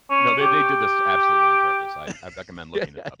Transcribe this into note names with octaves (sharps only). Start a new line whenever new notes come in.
C#4
G4